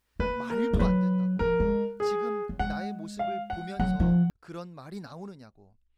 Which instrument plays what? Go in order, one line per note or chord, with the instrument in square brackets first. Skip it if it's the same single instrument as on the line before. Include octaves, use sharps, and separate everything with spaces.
[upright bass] A#3 [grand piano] B4
[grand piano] A#4
[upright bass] F3
[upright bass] F#3 [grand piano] B4
[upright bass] F3 [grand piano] A#4
[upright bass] G#3
[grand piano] G#4
[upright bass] F#3
[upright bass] G#3 [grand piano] F#5
[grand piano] F5
F#5
[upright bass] F#3 [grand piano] F#5
[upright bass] F3